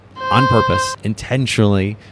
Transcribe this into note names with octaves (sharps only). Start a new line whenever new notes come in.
C5